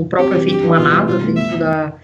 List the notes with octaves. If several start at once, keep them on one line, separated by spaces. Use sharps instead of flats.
C4 G4
E3
D4 G4
E3
B2 F4
G3
B2 F4
A3
B3 E5
E3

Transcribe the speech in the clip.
o próprio efeito manada dentro da